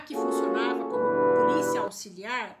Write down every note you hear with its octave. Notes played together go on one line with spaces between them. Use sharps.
A#3 C#4 F4 F#4 G#4 A4
G2 B2 D3 E3 B4